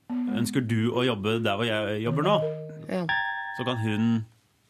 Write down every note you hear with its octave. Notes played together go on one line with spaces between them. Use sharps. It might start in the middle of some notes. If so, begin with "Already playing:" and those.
B3
G#3
F4
F4
E4
D#3
D#5
A#4
G5 A#5 G#6 A6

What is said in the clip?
ønsker du å jobbe der hvor jeg jobber nå? Ja. Så kan hun